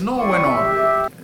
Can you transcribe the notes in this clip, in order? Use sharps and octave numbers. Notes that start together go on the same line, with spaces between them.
C4 E4 D5 C6 C#6
G4 E5